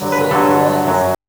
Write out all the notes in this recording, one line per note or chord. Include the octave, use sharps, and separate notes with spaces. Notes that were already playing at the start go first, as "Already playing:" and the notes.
Already playing: G2 D3 F#3
B4
G2 D3 F#3 A4
F#2 F#3